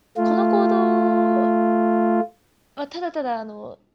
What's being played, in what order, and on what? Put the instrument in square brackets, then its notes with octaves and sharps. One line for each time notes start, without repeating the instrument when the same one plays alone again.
[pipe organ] A3 F4